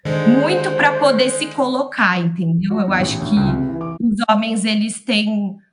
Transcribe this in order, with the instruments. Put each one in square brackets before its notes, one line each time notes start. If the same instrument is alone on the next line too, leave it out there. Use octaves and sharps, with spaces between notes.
[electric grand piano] D3 G#3 [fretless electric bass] D#3 [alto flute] C5
[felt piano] F#4
E2
A1
D2
C#2
C3
E3
D6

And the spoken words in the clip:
muito para poder se colocar, entendeu? Eu acho que os homens eles têm